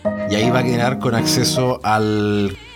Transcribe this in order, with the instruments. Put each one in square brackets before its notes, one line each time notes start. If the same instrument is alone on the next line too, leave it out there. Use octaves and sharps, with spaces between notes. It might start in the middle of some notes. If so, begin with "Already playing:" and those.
[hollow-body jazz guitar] G#2 [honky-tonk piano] D#5
[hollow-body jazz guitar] D#3 F#3 A#3 D#4 [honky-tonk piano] F5
[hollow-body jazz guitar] G#2
D#3 F#3 A#3 D#4
[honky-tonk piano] D#5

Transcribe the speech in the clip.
y ahí va a quedar con acceso al,